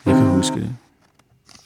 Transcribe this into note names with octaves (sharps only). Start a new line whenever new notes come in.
C3 D#3 C4